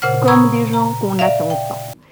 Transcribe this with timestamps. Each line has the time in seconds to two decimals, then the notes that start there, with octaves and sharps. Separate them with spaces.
0.02 A#2 C#3 C5 F#5 F6
0.27 A#5 B5 C#6 D#6 E6 G#6
0.73 A#5
1.19 D5 E5 F5
1.50 G5